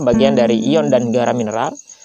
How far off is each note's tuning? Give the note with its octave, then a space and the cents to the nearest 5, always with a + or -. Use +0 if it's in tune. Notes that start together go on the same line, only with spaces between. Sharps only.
A3 +0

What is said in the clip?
bagian dari ion dan garam mineral